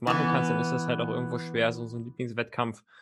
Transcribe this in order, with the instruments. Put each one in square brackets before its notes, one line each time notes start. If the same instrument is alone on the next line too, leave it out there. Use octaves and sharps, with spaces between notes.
[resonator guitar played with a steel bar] E3 B3